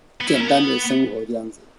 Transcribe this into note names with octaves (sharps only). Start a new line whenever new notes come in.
B3
E4
C#4
A#4
B3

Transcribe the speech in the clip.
简单的生活这样子。